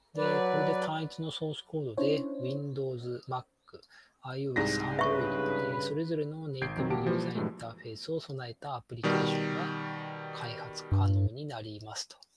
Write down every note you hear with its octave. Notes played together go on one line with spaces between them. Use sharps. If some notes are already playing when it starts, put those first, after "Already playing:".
F#3 B4 D5
C#4 D4 E4 C5 C#5
C2 G#2 A#6
G2 C#3 B4 E5 C#6
G#1 G6 G#6 C7 D7
F2 D#3 F#3 C4
A1 A#3 F#4 G4 A5 D7
E3 F3 G3 A#3
G2 E3 F#3 G#3 A3
B2 D#3 G3
G2